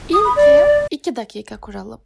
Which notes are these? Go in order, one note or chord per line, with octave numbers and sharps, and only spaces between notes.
D#6
B5
D5